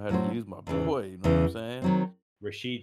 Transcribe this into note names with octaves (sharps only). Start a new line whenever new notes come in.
A2 F#3 C#4 F#4 C5
E2 C#3 E3
E2 C#3 E3
D#3 F#3 C4